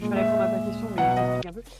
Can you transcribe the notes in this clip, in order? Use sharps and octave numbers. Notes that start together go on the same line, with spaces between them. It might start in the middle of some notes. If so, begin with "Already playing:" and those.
Already playing: A#2 G#3
E5
B2 F#3 F#5
D#5